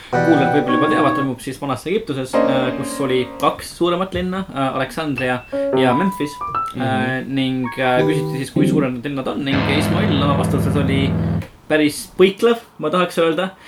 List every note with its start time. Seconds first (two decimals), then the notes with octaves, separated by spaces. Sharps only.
0.13 B2 E3 G3 F#5 G5
0.68 D#4 C#5
2.33 A#3 C#4 D4 C5 D#5
5.18 E7
5.52 C#4
5.73 C3
5.89 B5
6.41 D6
6.55 E6
7.64 A#5 C#6 G#6
7.97 D#3 G4 B4
8.56 D3 E3 F#3 G3 C4
9.52 E2 G#2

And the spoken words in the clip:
kuulajad võib-olla juba teavad, toimub siis vanas Egiptuses äh,, kus oli kaks suuremat linna äh,, Aleksandria ja Memphis mm. -hmm. äh, ning äh, küsiti siis, kui suured need linnad on ning Ismail oma vastuses oli päris põiklev, ma tahaks öelda.